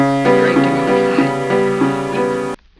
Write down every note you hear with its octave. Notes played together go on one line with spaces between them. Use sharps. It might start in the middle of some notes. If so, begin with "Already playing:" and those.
Already playing: C#3
G3 B3
C#3
G3 B3
C#3
G3 B3
C#3
G3 B3